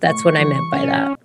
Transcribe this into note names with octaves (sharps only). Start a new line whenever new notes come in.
A2 C#6
E3 G3
C#4